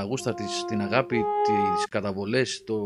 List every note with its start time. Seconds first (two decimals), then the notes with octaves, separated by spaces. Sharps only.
0.18 F4
1.12 G#4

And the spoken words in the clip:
αγούστα της, την αγάπη, τις καταβολές,